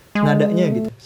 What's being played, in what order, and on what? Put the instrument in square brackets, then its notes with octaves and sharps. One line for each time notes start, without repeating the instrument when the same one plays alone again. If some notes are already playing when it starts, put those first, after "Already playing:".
[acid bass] G#3
A3